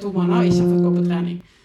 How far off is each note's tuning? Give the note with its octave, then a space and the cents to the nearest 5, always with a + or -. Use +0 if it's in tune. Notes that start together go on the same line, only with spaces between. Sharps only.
F3 +15